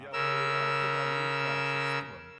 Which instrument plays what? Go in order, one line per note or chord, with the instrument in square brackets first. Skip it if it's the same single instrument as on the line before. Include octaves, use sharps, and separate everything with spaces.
[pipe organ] C#3 A#4 E6